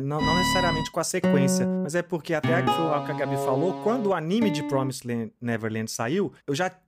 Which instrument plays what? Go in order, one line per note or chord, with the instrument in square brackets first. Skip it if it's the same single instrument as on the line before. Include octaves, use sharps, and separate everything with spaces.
[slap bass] D1 A3 C4 [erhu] B5
[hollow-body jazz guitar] F#3
[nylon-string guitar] C3 B3
[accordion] C#3 [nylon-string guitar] G#4
[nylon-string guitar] D4